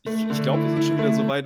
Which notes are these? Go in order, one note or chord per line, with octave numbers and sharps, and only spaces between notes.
A3
D3
E4
E4
A3